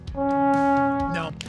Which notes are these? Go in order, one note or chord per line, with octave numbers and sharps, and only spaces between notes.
C#4